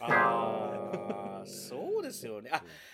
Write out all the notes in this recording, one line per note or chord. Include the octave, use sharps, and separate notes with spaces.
G1 A#2 G4 G#4 B4 C5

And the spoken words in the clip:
ああ そうですよね。あ